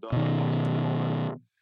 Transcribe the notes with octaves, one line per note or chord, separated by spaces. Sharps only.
B2 D#3